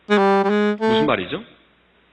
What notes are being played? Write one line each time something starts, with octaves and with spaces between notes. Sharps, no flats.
G#3
G3
G3
G#3
A3